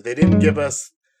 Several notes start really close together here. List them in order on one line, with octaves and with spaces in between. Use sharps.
F#3 G2 G#3